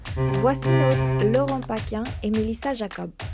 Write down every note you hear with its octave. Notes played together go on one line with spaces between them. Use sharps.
C3
C3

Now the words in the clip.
Voici nos Laurent Paquin et Melissa Jacob,